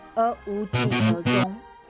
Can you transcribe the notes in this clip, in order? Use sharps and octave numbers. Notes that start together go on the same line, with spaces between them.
B2
B2
A2
B2